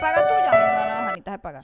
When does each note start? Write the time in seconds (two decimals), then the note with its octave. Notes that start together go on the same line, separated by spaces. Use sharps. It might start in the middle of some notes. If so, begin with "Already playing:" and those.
Already playing: F#5
0.16 D5
0.52 E5